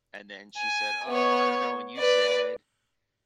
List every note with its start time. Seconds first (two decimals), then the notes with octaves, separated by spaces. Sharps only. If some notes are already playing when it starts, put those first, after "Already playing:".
0.58 G#5
1.08 B3 C#5
1.97 B4 D5